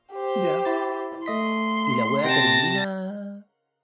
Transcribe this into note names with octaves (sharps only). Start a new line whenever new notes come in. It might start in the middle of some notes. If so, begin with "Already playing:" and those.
G4 C5
E4 A6
A3 D#5 C6 B6
C3 F#5 G5 A5 A#6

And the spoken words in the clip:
Ya. y la weá termina